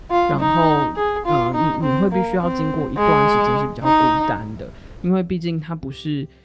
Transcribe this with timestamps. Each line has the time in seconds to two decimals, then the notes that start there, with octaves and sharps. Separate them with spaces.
0.11 F4
0.40 D#4
0.97 G#4
1.26 F4
1.55 D#4
1.83 C4
2.12 A#3
2.41 C4
2.97 G#3
3.84 D#4